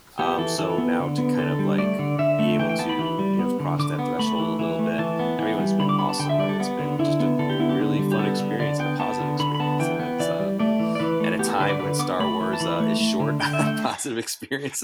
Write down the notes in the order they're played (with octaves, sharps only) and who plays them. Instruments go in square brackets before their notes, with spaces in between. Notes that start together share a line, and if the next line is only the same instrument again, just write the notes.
[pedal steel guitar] B3 G4
E3 A4
E3 A4
B3
D3
B3
D3 A4
G3
A3 D5
D3
D3 E5
A3
E3 G5
G5
B3 A5
B5
E3
G3
B3
D3
D3 D6
B3
A3 B5
E3
E3
A3
E3 A5
B3
E3
G3
D3 B5
D6
B3 B5
A5
D3 G5
E5
G3 D5
A4
B3
D3
D3 E4
B3
D3 A4
G4
B3 E4
G4
D3
G3
G4
B3 A4
D3
D3 D5
B3 G5
B3 A5
D3
D3 B5
B5
B3 A5
E3 G5
B3
E3 D5
G3
A3 D5
E3
D5
E3 B4
A3
B3 G4
A4
D3 B4
D5
D3 B4
B3 D6
A3 B5
E3
A5
E3 B5
A3
A3
D3
D3 G5
E5
A3
G5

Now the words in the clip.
Um, so now to kind of like be able to, you know, cross that threshold a little bit. Everyone's been awesome, and it's been just a really fun experience and a positive experience, and it's uh at a time when Star Wars uh, is short on positive experiences.